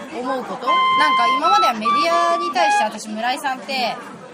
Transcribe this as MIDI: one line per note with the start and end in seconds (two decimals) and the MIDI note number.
0.67 1.38 84
1.43 1.69 88
1.85 2.03 86
2.10 2.51 86
2.57 2.81 80